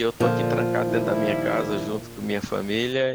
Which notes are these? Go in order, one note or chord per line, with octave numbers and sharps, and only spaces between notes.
A#2 D3 F3 F4
D#3 G3 E4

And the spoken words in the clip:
eu tô aqui trancado dentro da minha casa junto com minha família